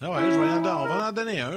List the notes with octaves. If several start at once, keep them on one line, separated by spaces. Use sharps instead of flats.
C#4 E4
D#4
E4
A#4